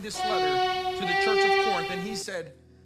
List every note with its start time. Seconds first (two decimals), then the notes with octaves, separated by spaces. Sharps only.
0.17 F#4
1.07 G4